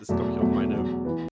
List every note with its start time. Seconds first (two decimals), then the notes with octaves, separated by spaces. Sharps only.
0.09 E2 B2 F#3 A3
0.41 E2 B2 F#3 A3
0.73 E2 B2 F#3
1.05 E3 B3